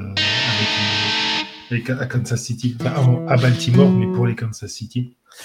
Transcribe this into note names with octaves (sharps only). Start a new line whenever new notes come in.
A3 D#4
E3
F#3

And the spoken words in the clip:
avec les, à Kansas City, enfin, à Baltimore, mais pour les Kansas City.